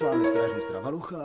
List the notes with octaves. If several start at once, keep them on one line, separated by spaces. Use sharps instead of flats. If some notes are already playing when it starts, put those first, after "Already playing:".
A#4
E4
C#5
A#4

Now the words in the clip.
vámi strážmistra Valucha,